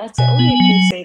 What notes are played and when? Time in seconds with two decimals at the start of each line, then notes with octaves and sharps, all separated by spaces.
0.18 B2 G#5
0.39 B3
0.60 F#3